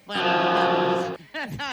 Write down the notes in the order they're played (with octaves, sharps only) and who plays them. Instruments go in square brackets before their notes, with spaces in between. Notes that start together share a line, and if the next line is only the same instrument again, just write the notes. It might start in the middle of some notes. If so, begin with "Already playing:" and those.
[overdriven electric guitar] F#2 F3